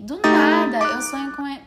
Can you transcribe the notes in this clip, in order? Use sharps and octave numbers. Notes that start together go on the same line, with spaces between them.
A3 D#4 G4 D#6 A6
D6 F#6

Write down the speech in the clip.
do nada eu sonho com,